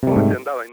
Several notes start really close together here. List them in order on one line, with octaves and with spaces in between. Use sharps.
C3 G3 A3 G#2